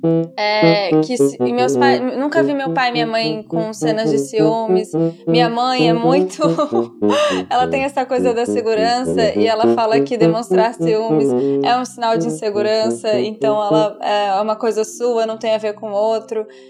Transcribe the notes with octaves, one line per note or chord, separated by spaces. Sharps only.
E3
E3
D#3
C#3
B2
B2
C#3
B2
C#3
E3
D#3
D#3
E3
D#3
D#3
C#3
D#3
F#3
D#3
E3
E3
D#3
E3
E3
F#3
E3
A#2
G#2
F#2
E2
F#2
G#2
F#2
E2
F#2
E2
G#2
A#2
C#3
E3
F#3
E3
D#3
C#3
B2
C#3
E3
D#3
A#2
A#2
B2
C#3
D#3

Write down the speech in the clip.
é, que e meus pais nunca vi meu pai e minha mãe com cenas de ciúmes. Minha mãe é muito ela tem essa coisa da segurança e ela fala que demonstrar ciúmes é um sinal de insegurança, então ela é uma coisa sua, não tem a ver com o outro.